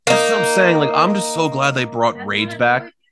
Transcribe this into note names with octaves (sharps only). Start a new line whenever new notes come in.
A#3 D#4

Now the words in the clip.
That's what I'm saying. Like, I'm just so glad they brought raids back.